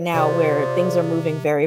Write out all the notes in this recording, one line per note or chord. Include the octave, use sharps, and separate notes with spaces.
C3 F4 G#4 C5 D5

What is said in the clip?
now where things are moving very,